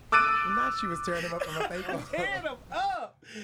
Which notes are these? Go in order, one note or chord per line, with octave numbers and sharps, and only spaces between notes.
D6 E6 F#6 A6 D7 D#7